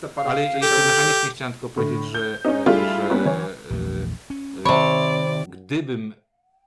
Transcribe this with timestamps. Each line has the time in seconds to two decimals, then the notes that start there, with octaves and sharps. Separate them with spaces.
0.17 F5
0.62 G4 A4
1.76 A2 D3
2.15 G6
2.45 C#4 D#4
2.66 G3 A3 D4 E4 F4 G#4
3.10 G3 A#3 B3 C#4 E4 B4
3.25 E3 C#5
3.70 A#1 E2 A3
4.30 C#4
4.65 C3 D#3 C4 C#5 D5 B5